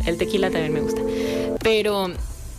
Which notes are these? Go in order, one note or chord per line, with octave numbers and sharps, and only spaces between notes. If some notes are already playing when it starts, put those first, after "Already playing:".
Already playing: A3
A3
A4
C4
A#4
F4
A3 A4
A3
C5
C4
D5
F4 E5